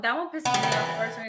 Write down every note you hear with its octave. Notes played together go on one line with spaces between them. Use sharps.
B3
G3
D#3
E3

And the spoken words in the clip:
that one pisses me off personally.